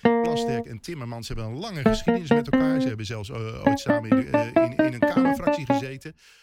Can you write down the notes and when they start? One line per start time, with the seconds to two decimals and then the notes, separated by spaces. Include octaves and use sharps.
0.05 A#3
1.86 A3
2.08 A#3
2.31 A#3
2.53 C4
3.67 C#4
3.90 D4
4.12 C4
4.34 D4
4.56 E4
4.79 D#4
5.03 D4
5.17 C4
5.25 C#4
5.47 D4
5.70 C#4